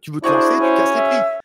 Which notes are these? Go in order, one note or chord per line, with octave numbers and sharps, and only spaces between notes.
D4 E4 F#4 G#4 C5
C#4 C5
E5